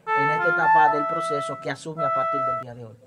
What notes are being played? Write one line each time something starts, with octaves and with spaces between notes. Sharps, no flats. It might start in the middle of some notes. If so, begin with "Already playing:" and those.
A4
F4
A5
E5
E5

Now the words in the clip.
en esta etapa del proceso que asume a partir del día de hoy?